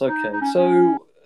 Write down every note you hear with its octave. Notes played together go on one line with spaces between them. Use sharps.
D#4
D#4
C#4
C#4